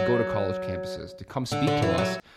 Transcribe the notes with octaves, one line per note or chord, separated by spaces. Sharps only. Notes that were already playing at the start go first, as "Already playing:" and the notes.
Already playing: F#3
D3
D3
E3
F#3